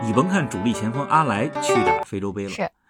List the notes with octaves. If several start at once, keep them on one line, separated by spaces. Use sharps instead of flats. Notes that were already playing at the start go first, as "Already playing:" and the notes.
Already playing: E3 C#4
A3
A2
A3
G3
G3
G3
C#3
G3 D4
G4
G3 F#4
A4